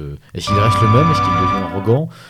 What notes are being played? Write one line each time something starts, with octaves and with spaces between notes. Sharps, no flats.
A#1 G2 G#3 B3 C#4 D5 D6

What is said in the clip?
est-ce qu'il reste le même? Est-ce qu'il devient arrogant?